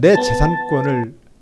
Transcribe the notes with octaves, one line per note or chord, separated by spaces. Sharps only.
B3 A5 A6